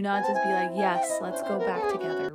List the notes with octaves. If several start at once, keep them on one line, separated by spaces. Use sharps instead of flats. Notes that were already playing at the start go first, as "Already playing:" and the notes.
B3 G#5
C4 A5
E4 G#5
E4
G#5
G5
E5
E4 D#5
D4
C#4 C5
C4 C5
B3
A#4
C#4
C#4 A4
G#4
G4
F#4
C#4